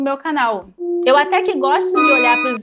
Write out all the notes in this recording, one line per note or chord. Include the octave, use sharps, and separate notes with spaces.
F4
F#4
D#4 B4 D#6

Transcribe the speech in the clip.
meu canal. Eu até que gosto de olhar para os